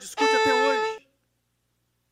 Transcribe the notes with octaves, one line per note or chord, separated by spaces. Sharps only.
A4